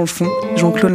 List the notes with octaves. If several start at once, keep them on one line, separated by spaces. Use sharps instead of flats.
C5
A3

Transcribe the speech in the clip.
le font, les gens clonent